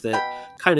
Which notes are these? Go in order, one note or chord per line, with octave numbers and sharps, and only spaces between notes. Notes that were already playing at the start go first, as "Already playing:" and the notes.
B2 G5 B5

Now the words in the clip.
that kind